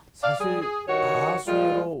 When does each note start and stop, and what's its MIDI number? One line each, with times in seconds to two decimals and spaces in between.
0.23 0.36 74
0.23 0.36 77
0.40 0.58 55
0.40 0.58 68
0.61 0.82 68
0.87 1.37 43
0.87 1.37 51
0.87 1.37 66
0.87 1.37 73
1.48 1.81 46
1.48 1.81 55
1.48 1.81 56
1.48 1.81 65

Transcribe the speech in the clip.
사실 아수에로